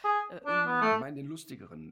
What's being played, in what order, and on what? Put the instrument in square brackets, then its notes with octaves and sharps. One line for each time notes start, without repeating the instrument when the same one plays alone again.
[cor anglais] G#4
D4
B3
A3